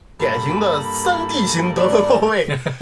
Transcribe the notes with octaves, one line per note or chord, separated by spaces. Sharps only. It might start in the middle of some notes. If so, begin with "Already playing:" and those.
G2 A#3 A4 B5
E3 D5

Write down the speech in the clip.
典型的三 D 型得分后卫，